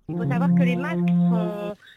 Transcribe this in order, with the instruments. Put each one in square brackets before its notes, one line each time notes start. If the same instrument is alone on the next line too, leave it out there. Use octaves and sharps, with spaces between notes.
[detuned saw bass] D#3
F3
C#3
F3